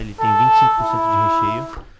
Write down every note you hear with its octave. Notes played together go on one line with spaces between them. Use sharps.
A4
E4